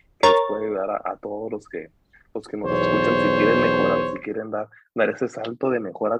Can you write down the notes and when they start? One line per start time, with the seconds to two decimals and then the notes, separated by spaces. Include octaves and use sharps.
0.23 A#4 C#5 A6
2.65 B1 E2 C5 C#5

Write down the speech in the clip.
que les puede ayudar a, a todos los que, los que nos escuchan, si quieren mejorar, si quieren dar, dar ese salto de mejora